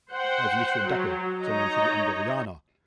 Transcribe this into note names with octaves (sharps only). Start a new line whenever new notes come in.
C5 F#5 G5
F#3
D#4 C#5 D#5 A#5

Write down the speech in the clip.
Also nicht für den Dackel, sondern für die Andorianer.